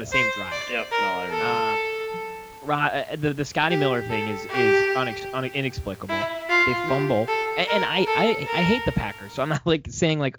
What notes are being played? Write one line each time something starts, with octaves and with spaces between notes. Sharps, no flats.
C5
D5
A#4
A4
G4
A4
G4
E4
F4
G4
A4
A#4
A4
A#4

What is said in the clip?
the same drive. Yep. No, I remember. Um, Ro- uh, the the Scotty Miller thing is is unex- un- inexplicable. They Hmm. fumble, and, and I, I I hate the Packers, so I'm not like saying like